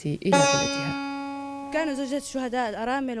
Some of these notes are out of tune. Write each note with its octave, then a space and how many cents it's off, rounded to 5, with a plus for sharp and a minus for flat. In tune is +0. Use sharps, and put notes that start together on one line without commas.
C#4 +10